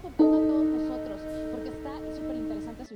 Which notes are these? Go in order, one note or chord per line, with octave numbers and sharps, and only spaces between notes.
D#4 A4 D#5